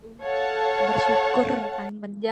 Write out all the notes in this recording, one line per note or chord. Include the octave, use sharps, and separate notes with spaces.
A4 C#5 F5 F#5 A5